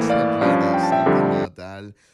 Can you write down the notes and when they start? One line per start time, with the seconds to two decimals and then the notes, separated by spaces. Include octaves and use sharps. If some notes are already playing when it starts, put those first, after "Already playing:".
Already playing: A2 E3 A#3
0.10 D5 F5
0.41 G2 F3 C#4 D5 F5
0.74 G5
0.83 A5
0.92 E5 G5
1.06 F2 D3 G3 D4